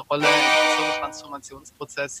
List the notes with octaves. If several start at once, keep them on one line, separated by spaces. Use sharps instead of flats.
D#4 B4 D#5 F#5 G5 D6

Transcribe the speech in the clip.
Rolle, in so einem Transformationsprozess